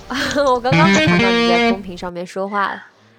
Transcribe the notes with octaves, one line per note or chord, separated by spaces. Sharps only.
E3
G3
D#4
F3
A#3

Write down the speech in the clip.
我刚刚还看到你在公屏上面说话了。